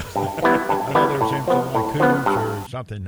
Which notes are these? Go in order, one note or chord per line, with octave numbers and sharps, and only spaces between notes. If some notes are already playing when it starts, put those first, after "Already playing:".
G2
E3 G3 B3 E4
G2
E3 G3 B3 E4
A2
F3 B3
A2
F3 B3
G2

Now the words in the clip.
was like, I thought they were saying something like "cooch" or something.